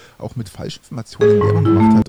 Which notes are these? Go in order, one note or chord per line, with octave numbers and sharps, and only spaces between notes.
G#4
G#2
E4
A3